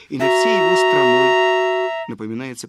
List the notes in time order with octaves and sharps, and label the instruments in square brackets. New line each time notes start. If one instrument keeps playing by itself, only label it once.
[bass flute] F#4 [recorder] E5 [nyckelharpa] A#5